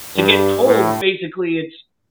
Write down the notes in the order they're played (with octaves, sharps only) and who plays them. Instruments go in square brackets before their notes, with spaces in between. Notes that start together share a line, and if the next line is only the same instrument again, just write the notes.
[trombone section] G2
A2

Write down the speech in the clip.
to get told basically it's